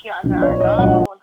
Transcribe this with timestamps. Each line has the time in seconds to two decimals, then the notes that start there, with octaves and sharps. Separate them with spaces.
0.23 A#1 A#2 F#3 D#4
0.42 C#5
0.60 D#5
0.78 A#1 A#2 F#3 D#4 F#5